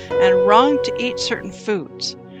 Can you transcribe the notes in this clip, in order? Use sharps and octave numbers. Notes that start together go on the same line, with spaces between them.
B4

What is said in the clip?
and wrong to eat certain foods.